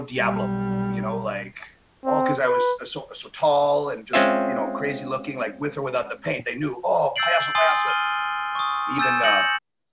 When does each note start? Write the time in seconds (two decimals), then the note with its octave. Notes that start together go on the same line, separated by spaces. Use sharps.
0.15 B1 G3
2.05 C4
2.45 B4
4.13 G#3 C4 C#4 F4 E5
7.16 E6 G6 A6 C7 D7 F#7
7.55 G#5 C6 D#6 A6 C7 G7
7.87 F6 D#7 G7
8.55 C#6 D#6
8.98 G#5 E6 G6 A6 E7
9.24 G6 A#6 C#7 F#7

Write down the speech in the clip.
Diablo, you know, like, oh, because I was so, so tall and just, you know, crazy looking, like with or without the paint. They knew, oh, payaso, payaso. Even uh,